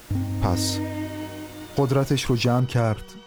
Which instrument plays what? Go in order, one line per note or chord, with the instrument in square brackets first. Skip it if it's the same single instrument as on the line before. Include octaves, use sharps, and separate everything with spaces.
[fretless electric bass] G2 C4 [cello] D#4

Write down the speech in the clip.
پس قدرتش رو جمع کرد